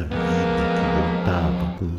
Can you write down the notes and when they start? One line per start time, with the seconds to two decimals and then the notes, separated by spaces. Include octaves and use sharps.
0.11 F2 G#2 G#3 A#3 B3 A#4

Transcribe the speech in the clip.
a vida que voltava com